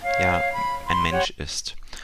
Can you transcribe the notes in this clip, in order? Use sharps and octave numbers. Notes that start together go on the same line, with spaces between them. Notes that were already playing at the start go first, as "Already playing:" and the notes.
C#5 F5
B5
B5 C6
G4 C#5 F#5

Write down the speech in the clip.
ja ein Mensch ist.